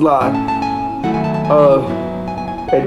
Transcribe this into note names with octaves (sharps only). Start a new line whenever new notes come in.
A2 E3 A3 C#4 E4 G#5
A5
A5
G#5
D#3 F#3 A3 E4 F#5
G#5
A5
A5
G#5
G#2 F#3 B3 E4
G#5
G#5
G#5
G#5
F#5